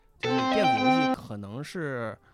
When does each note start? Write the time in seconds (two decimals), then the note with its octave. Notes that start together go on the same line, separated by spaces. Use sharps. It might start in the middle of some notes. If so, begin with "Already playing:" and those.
0.25 C4 A4
0.38 C5
0.51 D#5
0.64 G5
0.77 C4 G5